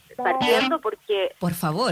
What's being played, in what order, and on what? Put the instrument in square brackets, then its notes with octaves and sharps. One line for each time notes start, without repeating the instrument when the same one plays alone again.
[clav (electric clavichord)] B3
C4
[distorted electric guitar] B3 [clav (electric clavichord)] D4
[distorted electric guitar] A3
C4